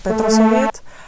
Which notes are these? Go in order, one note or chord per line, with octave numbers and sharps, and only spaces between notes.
A3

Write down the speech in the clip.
Petrosoviet